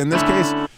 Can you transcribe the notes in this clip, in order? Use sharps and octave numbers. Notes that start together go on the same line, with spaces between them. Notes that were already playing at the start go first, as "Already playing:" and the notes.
D3 A3 C#4 E4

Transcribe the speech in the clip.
In this case,